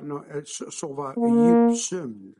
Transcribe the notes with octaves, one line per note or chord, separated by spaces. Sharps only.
A#3